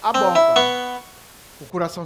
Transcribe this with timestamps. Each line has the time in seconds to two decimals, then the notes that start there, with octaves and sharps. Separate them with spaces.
0.14 C4
0.35 E4
0.56 B3 C#6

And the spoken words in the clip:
a boca. O coração